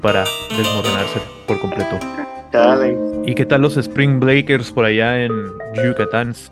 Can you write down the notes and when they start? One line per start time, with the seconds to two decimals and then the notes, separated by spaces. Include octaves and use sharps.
0.08 D#3
0.25 E4 A#5 D6
0.50 A3 F4
0.64 C5 D5 D#5 F5
0.84 D#2 A#2 B3 F4 D5 A#5
0.98 D3 E3
1.48 G4
1.80 E4
2.01 C4
2.59 A3 D#4 C5
5.30 A4
5.60 E5
5.78 C5
5.99 A4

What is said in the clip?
para desmoronarse por completo. Dale. ¿Y qué tal los Spring Breakers por allá en Yucatán?